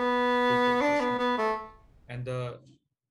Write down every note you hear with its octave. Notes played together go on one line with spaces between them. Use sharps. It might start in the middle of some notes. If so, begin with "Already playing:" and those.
Already playing: B3
D4
B3
B3
A3